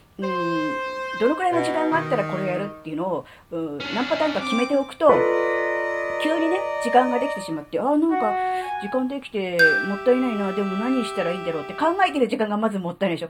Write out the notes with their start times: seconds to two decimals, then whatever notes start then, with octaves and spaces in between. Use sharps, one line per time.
0.23 C5
1.52 B2
1.91 D#3
3.80 C#4 D4
4.38 C4 D6
5.09 F4 A4 B4 D5 D#5 A#5
8.11 F#4
8.62 G#5
9.59 G4 E5 G6